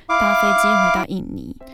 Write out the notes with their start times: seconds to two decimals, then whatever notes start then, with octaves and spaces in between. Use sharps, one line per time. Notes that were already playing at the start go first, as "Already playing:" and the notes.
0.09 E4 F5 D6